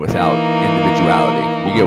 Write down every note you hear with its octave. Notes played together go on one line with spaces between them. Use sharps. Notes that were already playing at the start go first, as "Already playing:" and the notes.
E3 A#3 D#4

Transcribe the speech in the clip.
without individuality. You get